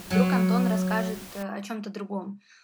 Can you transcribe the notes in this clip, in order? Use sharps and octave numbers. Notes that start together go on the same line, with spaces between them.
F#3